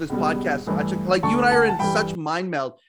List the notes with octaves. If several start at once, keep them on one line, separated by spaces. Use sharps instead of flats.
C#2 B2 G3
G2 E3 A3
D2 D3 A3 A5 C#6
F#5 A5
A5
G2 E3 G3 G5 B5